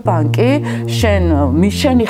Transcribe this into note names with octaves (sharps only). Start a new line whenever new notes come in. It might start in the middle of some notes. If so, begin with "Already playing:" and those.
A#2
F2
E2
F2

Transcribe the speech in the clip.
ბანკი, შენ მიშენი